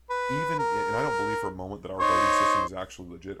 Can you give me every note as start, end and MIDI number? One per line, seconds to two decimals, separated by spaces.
0.10 0.55 71
0.59 1.50 70
2.00 2.66 63
2.00 2.66 72
2.00 2.66 73